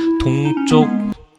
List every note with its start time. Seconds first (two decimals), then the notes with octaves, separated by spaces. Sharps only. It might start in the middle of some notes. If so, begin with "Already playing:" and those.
Already playing: E4
0.45 D#4
0.57 C#4
0.71 B3
0.82 G#3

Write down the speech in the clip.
동쪽,